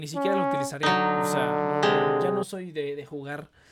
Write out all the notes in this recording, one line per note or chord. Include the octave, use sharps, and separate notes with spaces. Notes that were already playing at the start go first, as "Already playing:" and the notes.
C#4
D3 F#3 D#4
C3 G#3